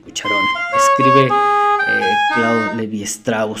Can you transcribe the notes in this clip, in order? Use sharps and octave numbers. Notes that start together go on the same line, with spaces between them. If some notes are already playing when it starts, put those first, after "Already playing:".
C6
F5
C#5
C#5
G#4
G5
G#5
D#4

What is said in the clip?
cucharón. Escribe eh, Claude Levi-Strauss